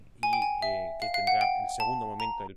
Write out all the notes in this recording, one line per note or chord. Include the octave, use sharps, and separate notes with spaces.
G#5
G5
G#5
E5
F5
F5
F#5
G5
A5
A#5